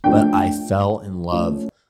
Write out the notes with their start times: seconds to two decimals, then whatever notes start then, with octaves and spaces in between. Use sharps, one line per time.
0.04 F3 A3 D4 G5
1.32 F3 A3 C#4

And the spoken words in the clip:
but I fell in love